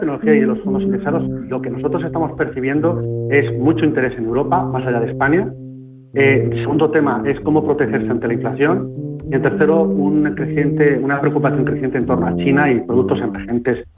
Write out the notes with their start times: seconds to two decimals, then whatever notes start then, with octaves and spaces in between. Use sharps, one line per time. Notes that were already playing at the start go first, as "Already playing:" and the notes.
0.23 A3
0.65 G3
1.07 C3
1.50 C3
2.76 A#2
4.45 C3
6.14 A#2
6.99 A2
7.41 G2
7.84 A2
8.25 C3
8.67 C3
8.96 D3
9.24 D#3
9.52 G3
10.37 D#3
11.21 D3
12.06 F2
12.90 G2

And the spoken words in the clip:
tecnología y de los fondos indexados, lo que nosotros estamos percibiendo es mucho interés en Europa, más allá de España. Eh, el segundo tema es cómo protegerse ante la inflación. Y en tercero, un creciente, una preocupación creciente en torno a China y productos emergentes